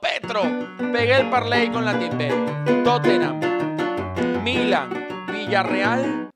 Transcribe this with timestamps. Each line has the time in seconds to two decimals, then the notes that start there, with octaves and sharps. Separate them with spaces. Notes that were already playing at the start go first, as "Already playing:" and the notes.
0.24 F#3
0.42 B3 D4
0.61 F#3
0.79 B3 D4
0.98 G#2
1.17 F#3 A#3 D4 G#4
1.35 G#2
1.54 F#3 A#3 D4 G#4
1.73 B2
1.92 A#3 D4 G#4 B4
2.11 B2
2.29 A#3 D4 G#4 B4
2.47 D3
2.66 G#3 B3 F4 B4
2.85 D3
3.04 G#3 B3 F4 B4
3.22 D#3
3.42 F#3 D4 F4
3.60 D#3
3.79 F#3 D4 F4
3.97 F#2
4.16 F3 G#3 B3
4.34 F#2
4.53 F3 G#3 B3
4.72 F#3
4.91 D4 F#4
5.10 F#3
5.28 D4 F#4
5.46 A#2
5.66 F#3 B3 D#4 G#4
5.84 A#2
6.03 F#3 B3 D#4 G#4